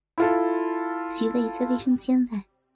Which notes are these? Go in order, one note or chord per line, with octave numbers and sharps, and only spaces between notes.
E4 F4 A4